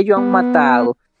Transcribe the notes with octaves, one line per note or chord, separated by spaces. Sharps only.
B3